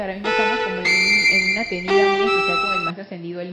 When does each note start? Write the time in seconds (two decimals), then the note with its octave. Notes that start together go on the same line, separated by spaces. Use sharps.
0.24 A4 B4
0.85 C7 D7
1.88 G4
2.27 E6